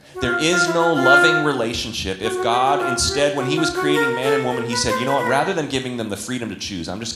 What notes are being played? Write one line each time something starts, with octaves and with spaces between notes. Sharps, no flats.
F#4
F4
F4
E4
F4
F4
F#4
F#4
G4
F#4
F4
G4
F#4
F4
F#4
A#4
A4
A#4
B4
C5
B4
B4
A#4